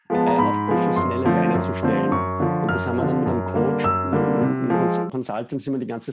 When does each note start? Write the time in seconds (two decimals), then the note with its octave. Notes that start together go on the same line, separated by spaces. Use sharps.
0.10 F3 G#3 B3 A5
0.27 A#5
0.38 G#2 B5
0.68 F3 G#3 B3
0.96 F#2 C6
1.25 D3 F3 A3 C4
1.54 F#2
1.83 D3 F3 A3 C4
2.12 F#2 C#6
2.40 D3 F3
2.69 F#2 F6
2.98 D3 F3
3.26 F#2
3.55 D3 G3 A#3
3.84 F#2 E6
4.13 D3 G3 A#3
4.41 C3
4.70 F3 G#3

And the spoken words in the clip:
äh, auf professionelle Beine zu stellen. Und das haben wir dann mit einem Coach und einem Consultant sind wir die ganze